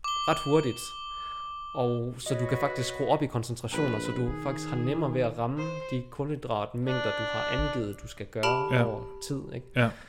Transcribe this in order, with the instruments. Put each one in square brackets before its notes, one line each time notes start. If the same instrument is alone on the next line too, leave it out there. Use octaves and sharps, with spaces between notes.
[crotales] D6 G7
[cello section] F#4 B4 [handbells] C#5 D#5
[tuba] A#1 [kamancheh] B4
[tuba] D#3 [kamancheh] G#4
[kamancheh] C5
[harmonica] D4
[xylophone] G4 A5 B5 F6 D7 F7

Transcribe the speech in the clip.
ret hurtigt, og så du kan faktisk skrue op i koncentrationer, så du faktisk har nemmere ved at ramme de kulhydratmængder, du har angivet, du skal gøre ja. over tid. Ikke? ja,